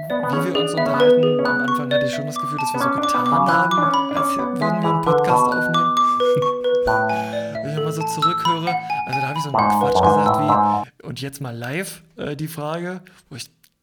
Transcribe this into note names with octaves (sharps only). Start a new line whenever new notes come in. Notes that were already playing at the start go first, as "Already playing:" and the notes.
Already playing: E5
B3 D5
B3
C#4 G#4
D4 G#4
B3 E5
C#4
B3
B4
G#4
C#4
B3 F#6
C#6
D5
E5
D6
A5
B3
C#4 D6
D4
D6
B3
D6
C#3
E3 F#6
D6
D4
C#4
B5
D4
C#4 D6
B3 C#5
G#3 E5
E3 G#4
D3 B4
B2 A5
F#6
D6
D6
B4
C#6
B4
A2 F#6
G#5
D5
E5
A4
A5
E6
B5
F#5
G#5
G#5
B5
A2
G#2 F#5
B4
F#2
G#2 B4
A2 E6
G#2 E6